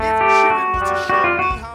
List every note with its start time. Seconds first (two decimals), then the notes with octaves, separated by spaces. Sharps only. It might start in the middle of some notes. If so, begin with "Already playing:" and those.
Already playing: A3
0.21 G4
0.50 F#4
0.80 G3
1.10 G3 F#4
1.24 F4
1.39 F#4